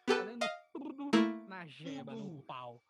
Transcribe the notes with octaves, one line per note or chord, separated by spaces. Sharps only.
B3 G4 A4 B4
D#5 F5
A3 A#3 E4